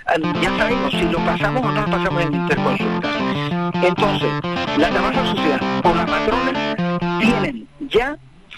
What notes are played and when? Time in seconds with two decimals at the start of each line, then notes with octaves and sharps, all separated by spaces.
0.24 F3
0.35 F3 A3
0.47 G3 C4
0.58 A3 D4
0.70 G3 C4
0.93 F3 A3
1.17 F3 A3
1.40 D3
1.63 D3
1.86 F3
2.10 D3
2.33 F3
2.51 F3
2.57 D3 G3
2.80 F3 A3
3.04 A3 D4
3.14 A3
3.19 G3 C4
3.35 D3
3.51 F3
3.74 F3
3.98 D3 G3
4.21 D3
4.44 F3
4.56 C4 F4
4.67 A3 D4
4.79 A3 D4
4.91 G3 C4
5.14 F3 A3
5.37 G3 C4
5.61 G3 C4
5.84 F3 A3
6.07 A3 D4
6.32 C4 F4
6.55 A3 D4
6.78 F3
7.02 F3
7.21 A3
7.24 D3 G3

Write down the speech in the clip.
ya sabemos si lo pasamos o no lo pasamos en interconsulta. Entonces, la trabajadora social o la matrona tienen ya